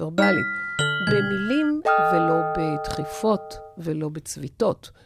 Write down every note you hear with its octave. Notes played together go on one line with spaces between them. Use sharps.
G3 D#4 C#5 F6 B6
D3 A4 F6 F#7 G7
B2 D3 G#3 G#6
A4 D#5 G5 D#6 F6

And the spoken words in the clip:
ורבלית. במילים ולא בדחיפות, ולא בצביטות,